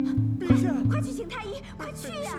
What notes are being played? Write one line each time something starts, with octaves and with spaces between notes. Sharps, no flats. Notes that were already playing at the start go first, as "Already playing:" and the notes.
Already playing: C4 D4
A2
A2 B3 C#4
A2